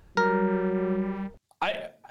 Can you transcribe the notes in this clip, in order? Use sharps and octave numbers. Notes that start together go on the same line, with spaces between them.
F#3 G3 A#4